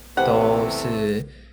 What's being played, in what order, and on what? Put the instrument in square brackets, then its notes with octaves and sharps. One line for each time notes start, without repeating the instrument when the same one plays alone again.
[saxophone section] E2 C3 [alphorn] A3 [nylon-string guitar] G4 B4 C5 [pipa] F#5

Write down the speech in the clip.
都是